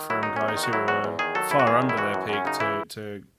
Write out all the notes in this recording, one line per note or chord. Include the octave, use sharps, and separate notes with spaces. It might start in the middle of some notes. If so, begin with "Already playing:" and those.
Already playing: D#3
F#3 E4
E2 D#4
E2 C#4
D#4
D#3
F#4
F#3 E4
E2 F#4
E2
D#3 G#4
F#3 A4
E2 E4
F#4
E2 G#4
D#3
E4
E3 F#4
F#2
F#2 C#4
C#3 D#4
E3 E4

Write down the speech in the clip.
from guys who were far under their peak to, to